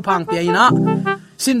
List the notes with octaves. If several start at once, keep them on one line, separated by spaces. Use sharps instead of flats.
G4
A4
A4
C3 E3 G3
A4
G4